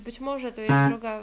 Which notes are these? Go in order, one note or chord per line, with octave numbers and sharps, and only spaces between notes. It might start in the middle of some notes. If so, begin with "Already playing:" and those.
C#3